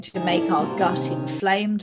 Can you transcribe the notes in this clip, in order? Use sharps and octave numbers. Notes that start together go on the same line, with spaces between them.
D3 D#4 E5 G#5
A#3 E4 A4 D5 E5
G3 A#3 C4 C#4 F4 F#4
C3 D#3 F3 C#4 D#5 E5